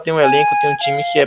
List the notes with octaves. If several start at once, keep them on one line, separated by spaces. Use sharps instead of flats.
G#5
G#5
F5